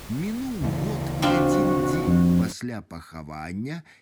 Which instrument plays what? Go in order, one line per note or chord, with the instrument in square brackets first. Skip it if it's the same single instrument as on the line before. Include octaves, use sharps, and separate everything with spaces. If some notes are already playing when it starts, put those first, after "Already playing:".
[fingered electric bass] D2 C#3 E3
[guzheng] C4 D4 F4 [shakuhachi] F#4
[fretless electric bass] F2